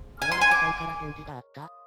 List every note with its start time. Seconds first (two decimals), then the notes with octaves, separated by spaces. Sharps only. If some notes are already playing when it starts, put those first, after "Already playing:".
0.22 G#5
0.32 C6
0.41 G#5
0.51 D6